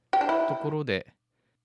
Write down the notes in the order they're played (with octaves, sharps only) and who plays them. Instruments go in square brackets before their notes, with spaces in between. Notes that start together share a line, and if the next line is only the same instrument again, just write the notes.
[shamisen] G4
D4
E4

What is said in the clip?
ところで